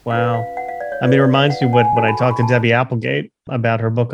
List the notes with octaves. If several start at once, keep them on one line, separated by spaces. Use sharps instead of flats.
C#4 F4 B4 F5
F5
F#5
F5
D5
C#5
F4 B4 D5
D5
F5
F#5
F#5
G#5
G#5
C#4 F#4 A4 A5
B5
C#6
B5
A5